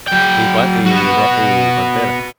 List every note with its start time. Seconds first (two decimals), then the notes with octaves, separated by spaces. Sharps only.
0.07 F#3 G5
0.86 B3 F#4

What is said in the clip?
Y, pa- y, y Pantera.